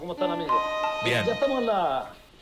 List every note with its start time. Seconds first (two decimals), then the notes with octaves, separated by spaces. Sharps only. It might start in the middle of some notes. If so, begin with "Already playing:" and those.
0.18 D4
0.49 D#5 A5 C6
0.84 A5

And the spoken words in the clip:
¿Cómo están, amigos? Bien. Ya estamos en, la,